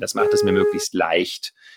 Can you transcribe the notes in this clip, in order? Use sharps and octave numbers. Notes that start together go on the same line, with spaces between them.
G#4